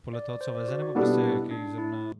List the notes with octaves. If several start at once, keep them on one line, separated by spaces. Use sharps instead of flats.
D5
C5
D5
F#4
F#4
B2 G3 B3 D4 E4 A4
D4
E4